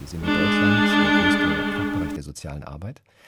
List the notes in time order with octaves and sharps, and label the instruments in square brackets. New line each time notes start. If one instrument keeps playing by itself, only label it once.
[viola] G#3 D4